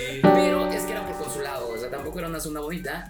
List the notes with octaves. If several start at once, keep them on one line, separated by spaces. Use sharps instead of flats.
F#3 D4 G4